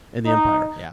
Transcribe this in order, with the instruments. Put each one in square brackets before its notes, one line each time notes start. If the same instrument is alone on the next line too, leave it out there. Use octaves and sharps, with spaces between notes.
[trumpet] D#4